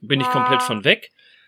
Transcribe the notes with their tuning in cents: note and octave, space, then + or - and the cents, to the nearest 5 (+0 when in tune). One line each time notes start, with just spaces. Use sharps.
B3 +25